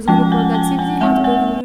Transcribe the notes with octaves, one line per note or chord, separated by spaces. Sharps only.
F3 G#3 C#4 F4 G5 A5
F#5 G#5
G5 A5
F#5 G#5
G#3 C4 D#4 E5 F#5
F#5 G#5